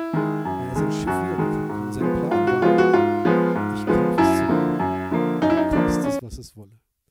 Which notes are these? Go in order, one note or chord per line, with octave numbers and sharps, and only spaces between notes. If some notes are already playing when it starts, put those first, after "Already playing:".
Already playing: E4
D#3 G#3
F#2
D#3 G#3
F#2 F#4
D#3 G#3
G#2
F3 G#3 B3
G#2 F4
F#4
F3 G#3 B3 F4
F#4
G#2 F4
F3 G#3 B3
G#2
F3 G#3 B3
F#2 E4
D3 F3 A#3
F#2
D3 F3 A#3
F#2 D#4
E4
D#4
D3 F3 A#3 D4
C#4